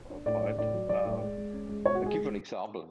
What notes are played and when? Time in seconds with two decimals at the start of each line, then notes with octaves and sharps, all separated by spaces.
0.10 D4
0.26 A2 D5
0.42 D4
0.58 A2 D5
0.74 F#3
0.89 F#3 D5
1.05 A2
1.21 G#3
1.38 G#3
1.53 C#4
1.69 G#3
1.85 B2 C#5
1.95 F#4
2.01 G#3
2.06 G#4
2.16 G#3